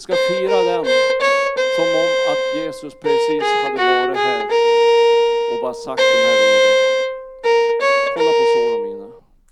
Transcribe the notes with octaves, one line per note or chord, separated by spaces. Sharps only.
C5
A#4
C5
C#5
C5
A#4
G#4
F#4
G#4
A#4
C5
A#4
C#5
A#4